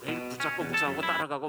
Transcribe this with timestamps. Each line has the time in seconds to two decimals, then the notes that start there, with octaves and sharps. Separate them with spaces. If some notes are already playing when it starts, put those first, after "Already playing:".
0.08 B2
0.40 C#4
0.61 E2
0.74 A4
0.87 F#2
1.03 E4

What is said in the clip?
매일 붙잡고 묵상하고 따라가고